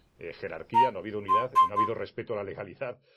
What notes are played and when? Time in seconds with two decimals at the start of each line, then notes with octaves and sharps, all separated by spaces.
0.75 A#5
1.29 C6
1.56 C6
1.76 C6